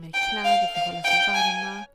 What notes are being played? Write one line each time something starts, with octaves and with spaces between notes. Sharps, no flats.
G5
F5
F5
G5
G#5